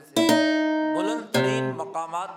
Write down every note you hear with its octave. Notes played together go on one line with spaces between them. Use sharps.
E4
D#4
C3